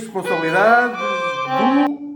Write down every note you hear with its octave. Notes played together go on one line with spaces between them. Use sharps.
B4
F#4
C5 D6
C4 C#4